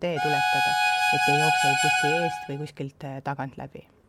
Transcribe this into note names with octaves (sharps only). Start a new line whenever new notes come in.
F#5 G#5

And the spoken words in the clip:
tee tuletada, et ei jookse ei bussi eest või kuskilt tagant läbi.